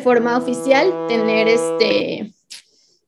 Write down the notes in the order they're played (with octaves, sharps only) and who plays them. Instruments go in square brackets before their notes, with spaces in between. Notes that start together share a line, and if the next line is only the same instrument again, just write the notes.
[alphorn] E3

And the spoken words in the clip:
forma oficial tener este